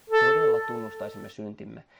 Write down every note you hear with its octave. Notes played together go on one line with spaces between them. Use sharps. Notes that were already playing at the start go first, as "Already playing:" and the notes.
A4